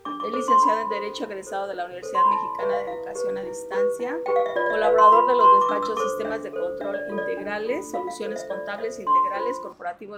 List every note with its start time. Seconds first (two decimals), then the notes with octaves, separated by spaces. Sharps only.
0.05 D4 D6
0.20 D6
0.33 A4 C5 D6
0.48 C6
0.62 D4 B5
0.90 A4 C5
1.18 E4
1.47 A4 C5
1.74 E4
2.03 A4 C5
2.15 C6
2.23 B5
2.31 E4 A5
2.59 G4 B4 E5
2.69 E5
2.73 F5
2.87 E4 F5
3.15 G4 B4
3.43 E4
3.72 G4 B4
3.99 E4
4.26 G4 B4 G5
4.36 F5
4.46 E5
4.56 F4 D5
4.66 D5
4.70 E5
4.84 B4 F5
4.98 C6
5.12 F4 B5
5.40 B4 C6
5.61 D6
5.69 D4 E6
5.83 E6
5.97 A4 C5 D6
6.25 D4 E5
6.53 A4 C5
6.81 D4 E5
6.94 D5
7.09 F4 A4
7.18 D5
7.37 D4
7.66 F4 A4
7.94 F4 F5
8.07 F5
8.22 A4 C5
8.36 E5
8.50 F4 D5
8.78 A4 C5 E5
9.07 D4 C6
9.34 F4 C5